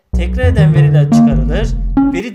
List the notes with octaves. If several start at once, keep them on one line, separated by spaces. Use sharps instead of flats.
B1
F2
D#3
D3
A#3
G#1
F1
C#4